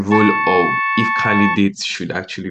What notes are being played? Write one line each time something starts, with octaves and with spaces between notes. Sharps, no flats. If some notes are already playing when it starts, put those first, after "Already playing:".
A5 C#6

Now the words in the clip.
role of if candidates should actually